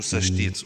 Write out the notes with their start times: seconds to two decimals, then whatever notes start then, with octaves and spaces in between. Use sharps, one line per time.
0.12 F#2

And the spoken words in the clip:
să știți,